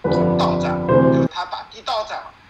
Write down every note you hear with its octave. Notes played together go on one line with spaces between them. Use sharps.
G1 F2 D3 G3 B4
D2 C3 E3 C5